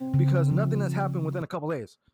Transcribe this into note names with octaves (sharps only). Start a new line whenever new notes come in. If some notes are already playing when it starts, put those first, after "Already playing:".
Already playing: C4
C#3
F3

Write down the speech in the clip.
because nothing has happened within a couple days.